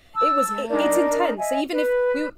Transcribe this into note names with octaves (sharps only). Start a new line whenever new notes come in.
A5 E6
D4 D#4 A#4 D5
D#5 E5 G#5
B4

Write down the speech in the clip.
It was, it- it's intense. So even if we